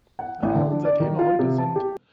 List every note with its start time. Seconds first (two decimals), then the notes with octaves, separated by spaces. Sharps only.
0.19 F#5
0.43 A1
0.55 D3
0.68 D4
0.85 D5
1.00 D#3
1.19 F4
1.39 C3
1.58 A5
1.76 G4